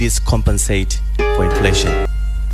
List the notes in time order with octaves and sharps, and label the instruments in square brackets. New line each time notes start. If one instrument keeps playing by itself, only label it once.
[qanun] G#4 D5
[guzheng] G2 D#3
D#3 E5 F5